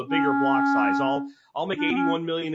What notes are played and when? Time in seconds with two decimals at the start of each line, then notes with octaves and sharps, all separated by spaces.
0.07 C#4
1.76 D4
1.91 B3
1.97 C#4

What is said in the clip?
a bigger block size. I'll, I'll make 81 million